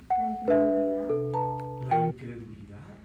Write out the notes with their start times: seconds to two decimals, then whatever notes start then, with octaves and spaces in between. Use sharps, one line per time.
0.10 F#5
0.48 D4 B4 E5
1.09 C3 A4
1.34 B4 A5 A#5
1.91 E3 F4 A#4 G5